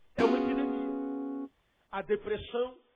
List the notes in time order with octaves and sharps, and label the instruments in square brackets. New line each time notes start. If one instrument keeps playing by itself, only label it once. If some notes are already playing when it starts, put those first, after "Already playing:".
[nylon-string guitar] B3 C#4 F4 F#4 G#4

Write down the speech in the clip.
é uma epidemia. A depressão